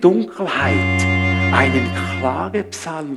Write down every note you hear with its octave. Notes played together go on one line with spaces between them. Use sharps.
F#2 F4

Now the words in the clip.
Dunkelheit einen Klagepsalm